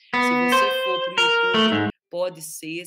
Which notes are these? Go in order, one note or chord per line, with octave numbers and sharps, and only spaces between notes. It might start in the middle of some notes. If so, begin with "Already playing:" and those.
B3
C5
A#4
A3
G#2